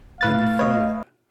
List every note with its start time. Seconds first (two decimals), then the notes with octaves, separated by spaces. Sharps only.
0.21 A2 A3 B4 F5 A6
0.59 B4 C#5 D#5